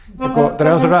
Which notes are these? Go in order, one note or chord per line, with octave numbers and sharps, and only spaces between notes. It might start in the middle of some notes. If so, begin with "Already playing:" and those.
C4
A#3
C4
C4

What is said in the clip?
jako, tady mám zrovna